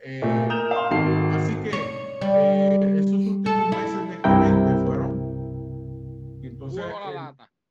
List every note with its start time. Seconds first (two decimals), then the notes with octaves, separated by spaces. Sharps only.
0.22 A#2 A3
0.50 A#4 D#6 G6 E7 F7
0.71 F5 C6
0.91 G#1 D#3 F#4 A4 C7
1.73 C#5
2.21 G3
3.46 A4
3.72 E4
4.24 C2 G2 C3 E4 A#4 G5